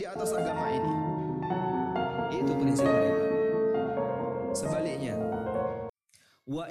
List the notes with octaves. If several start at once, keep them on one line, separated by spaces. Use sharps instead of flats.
A3 F5
D#5
F2 F5
A5
A#5
A3 A5
D#3
F#3
C3
A5
F#3 F#5
C3
A#3 F5
A#3
C#3
C#3
C#5
A3 D#5
A3
A3
A3
C3 F5
F5
A#3 C#5
C5
A#3 C5
C5
C3
C#5
F3 D#5
A#3
A2 D#5
F5
A#3 F#5
C5
A#3 C#5